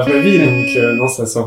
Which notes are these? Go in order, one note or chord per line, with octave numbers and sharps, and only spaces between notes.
C#4 D#7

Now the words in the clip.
vraie vie. Ouais. Donc non, ça sort